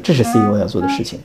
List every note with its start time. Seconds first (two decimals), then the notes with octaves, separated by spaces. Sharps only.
0.24 A#3
0.33 B3
0.80 C#4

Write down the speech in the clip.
这是 CEO 要做的事情。